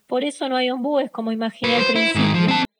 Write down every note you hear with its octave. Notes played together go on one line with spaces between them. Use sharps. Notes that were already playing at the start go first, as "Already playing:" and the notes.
F#3 B4
C5
E4
G#2 D#3
F3
C4 A5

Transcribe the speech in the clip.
Por eso no hay ombúes como imaginé al principio.